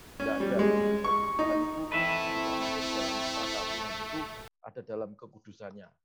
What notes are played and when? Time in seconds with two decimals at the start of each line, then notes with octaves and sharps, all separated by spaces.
0.20 C#4
0.40 G3
0.59 G#3
1.04 C#6
1.39 D#4
1.92 A3 C4 E4 B4 E5